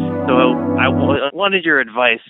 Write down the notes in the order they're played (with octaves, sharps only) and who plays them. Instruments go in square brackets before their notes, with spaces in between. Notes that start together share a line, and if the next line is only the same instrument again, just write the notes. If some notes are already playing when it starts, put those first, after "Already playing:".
Already playing: [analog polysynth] G2 E3 B3 D4
C#4 E4
D4 F#4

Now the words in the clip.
So I, wanted your advice.